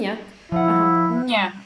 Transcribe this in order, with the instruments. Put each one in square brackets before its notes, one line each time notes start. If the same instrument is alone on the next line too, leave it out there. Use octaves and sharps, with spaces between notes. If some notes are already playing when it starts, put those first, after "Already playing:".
[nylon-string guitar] F3 F#5 [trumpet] E4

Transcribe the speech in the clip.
nie? Aha. Nie.